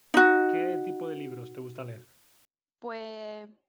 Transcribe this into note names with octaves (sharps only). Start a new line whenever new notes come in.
D#4 F#4